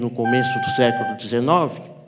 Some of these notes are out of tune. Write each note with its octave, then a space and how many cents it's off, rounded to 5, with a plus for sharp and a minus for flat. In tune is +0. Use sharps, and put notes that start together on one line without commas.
G5 +0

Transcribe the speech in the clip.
no começo do século XIX,